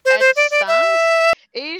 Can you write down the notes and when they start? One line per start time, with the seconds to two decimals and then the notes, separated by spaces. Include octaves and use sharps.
0.05 C5
0.20 C5
0.36 D5
0.51 D5
0.67 E5